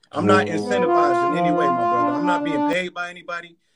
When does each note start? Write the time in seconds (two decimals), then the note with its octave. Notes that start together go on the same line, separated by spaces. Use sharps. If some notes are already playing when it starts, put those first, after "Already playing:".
0.16 G#2
0.39 G#2
0.62 B3
0.85 F4
1.06 F4
1.29 F3
1.52 F4
1.74 F4
1.98 D4
2.20 D4
2.43 D4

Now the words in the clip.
I'm not incentivized in any way, my brother. I'm not being paid by anybody.